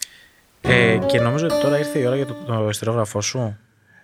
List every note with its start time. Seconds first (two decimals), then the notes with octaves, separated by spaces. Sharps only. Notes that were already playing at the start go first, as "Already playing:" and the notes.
0.65 F#2 C3 F#4
1.02 C#4
1.19 D5
1.50 D4